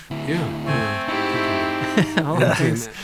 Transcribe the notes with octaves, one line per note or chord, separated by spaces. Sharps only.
D2 E4
A3 C4 G#5
D#4 E4 G4 C5